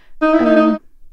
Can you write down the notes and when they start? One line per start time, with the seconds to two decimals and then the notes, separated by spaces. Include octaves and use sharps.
0.22 D#4
0.34 E4
0.45 D#4
0.56 D#4